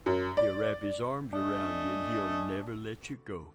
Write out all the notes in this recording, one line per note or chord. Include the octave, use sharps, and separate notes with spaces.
F#2
D5
A3 D4 D#5 G#5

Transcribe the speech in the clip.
He'll wrap his arms around you and he'll never let you go.